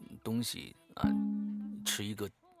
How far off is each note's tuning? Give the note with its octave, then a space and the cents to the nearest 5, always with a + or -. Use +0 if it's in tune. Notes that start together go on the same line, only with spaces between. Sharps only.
G#3 +0 C#4 +0